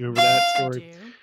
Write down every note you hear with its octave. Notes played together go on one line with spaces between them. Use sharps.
F5